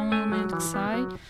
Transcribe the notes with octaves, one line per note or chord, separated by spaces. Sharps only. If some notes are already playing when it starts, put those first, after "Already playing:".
Already playing: C#4
A3 G#5
F#3
E3
B3
F#3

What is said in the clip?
um elemento que sai